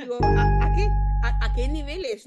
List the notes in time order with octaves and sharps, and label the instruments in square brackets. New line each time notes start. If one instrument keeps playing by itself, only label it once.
[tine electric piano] G1 G#5